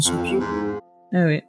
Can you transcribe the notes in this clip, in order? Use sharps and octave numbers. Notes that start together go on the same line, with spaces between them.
F2
F2
E2
G#2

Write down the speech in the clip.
Son pieu. Ah ouais.